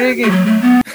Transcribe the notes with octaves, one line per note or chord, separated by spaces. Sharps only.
A3
F#3
A3
B3